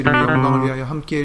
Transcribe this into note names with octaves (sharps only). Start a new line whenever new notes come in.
D3
D4
D3
D#3
C3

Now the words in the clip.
이름의 영광을 위하여 함께해